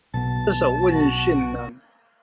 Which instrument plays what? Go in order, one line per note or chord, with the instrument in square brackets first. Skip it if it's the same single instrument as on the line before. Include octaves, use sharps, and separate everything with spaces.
[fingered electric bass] B1 B3 [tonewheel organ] B2 [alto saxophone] A5
[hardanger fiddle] F#4